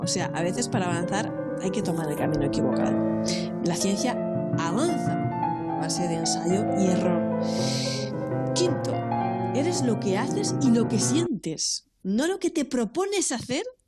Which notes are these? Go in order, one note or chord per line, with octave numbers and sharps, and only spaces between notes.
D3 C#5
D3
A#3
G3
D3
D3
C5
D#3 C#5
D4
C5
B3
G3 B4
D#3
D4
B4
A2 C5
A2
A3
E3 D5
D#5
A2 D5
A2
F3
F3
C4
A3 D#5
F3 E5
F3 E5
D3
D3
A#3
F3 F5
D3
D3
A5
E3 G#5
E3
G5
C#4
A3 G5
E3
F#5
E3
A2 F5
C4
A3
E3 C5
A2
B4
C4
C3 C5
C4
C5
G#3
D#3 B4
C5
C3 B4
C4
B4
A#2 C5
C#4
F5
A#3
G#5
F#3 G5
A#2
C#4
C3
A#3
F#3
D#3
C3
A#3
B2
B2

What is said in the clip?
O sea, a veces para avanzar hay que tomar el camino equivocado. La ciencia avanza a base de ensayo y error. Quinto, eres lo que haces y lo que sientes, no lo que te propones hacer